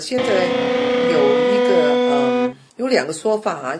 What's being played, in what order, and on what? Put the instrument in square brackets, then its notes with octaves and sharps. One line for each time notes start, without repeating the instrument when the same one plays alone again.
[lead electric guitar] B3 C5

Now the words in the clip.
现在有一个嗯，有两个说法啊。